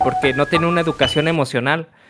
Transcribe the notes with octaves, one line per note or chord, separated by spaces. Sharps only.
F#5
G#6
D6
F#7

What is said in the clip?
Porque no tiene una educación emocional,